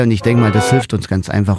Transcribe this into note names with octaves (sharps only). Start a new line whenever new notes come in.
D#3 G3 C#4 F4 F#4 C5
D4 F4 F#4 G#4 A4
C3 B4 F#5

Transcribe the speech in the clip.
Und ich denke mal, das hilft uns ganz einfach.